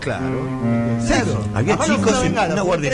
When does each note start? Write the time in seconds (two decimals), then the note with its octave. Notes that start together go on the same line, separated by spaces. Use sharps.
0.18 C3
0.61 A#2
1.06 G#2
1.94 G2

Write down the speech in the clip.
Claro. Este, Claro. eso. Había Además, no chicos en bengala, una fue guardería.